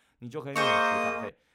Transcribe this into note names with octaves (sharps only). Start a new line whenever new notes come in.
A#3 G#4 C5 D#5 C#6